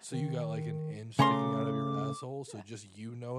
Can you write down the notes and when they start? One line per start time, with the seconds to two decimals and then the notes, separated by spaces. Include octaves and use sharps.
0.11 D#3
1.19 C#3 A3 C#4 A#5 C6 D6